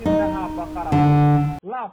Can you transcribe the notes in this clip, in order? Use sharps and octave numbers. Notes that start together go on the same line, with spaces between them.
D#4
D3